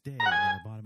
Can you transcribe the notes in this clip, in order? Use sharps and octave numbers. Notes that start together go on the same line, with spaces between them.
A#5
F#5
G#5